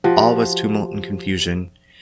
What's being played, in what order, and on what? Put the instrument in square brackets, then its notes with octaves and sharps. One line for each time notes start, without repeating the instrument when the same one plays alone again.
[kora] F3 F#4 [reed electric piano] G4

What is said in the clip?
All was tumult and confusion.